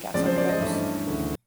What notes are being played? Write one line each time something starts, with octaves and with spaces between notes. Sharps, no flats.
F#2 C#3 F3 G#3 C4 D5
C5
D5
D#5
G2 E3 A3 C#4 E4 E5
D2 C#3 E3